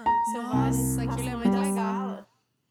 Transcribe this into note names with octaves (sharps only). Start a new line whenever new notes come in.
A#5
C2
G3